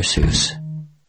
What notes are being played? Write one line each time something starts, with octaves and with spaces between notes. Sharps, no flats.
F3
D#3
A2
D#3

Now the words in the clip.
Seuss.